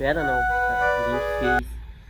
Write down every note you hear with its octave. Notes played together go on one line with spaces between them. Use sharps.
F#5
B4
D5
G#4
F#5